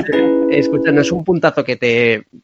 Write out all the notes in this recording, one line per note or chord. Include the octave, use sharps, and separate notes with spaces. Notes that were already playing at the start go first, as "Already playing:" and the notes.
C#4 D#4 E4 G#4 B4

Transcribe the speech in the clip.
escucha, no es un puntazo que te,